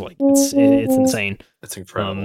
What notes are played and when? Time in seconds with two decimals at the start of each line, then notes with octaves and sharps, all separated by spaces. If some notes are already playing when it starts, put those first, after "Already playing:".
0.21 C#4
0.54 C#4
0.86 C4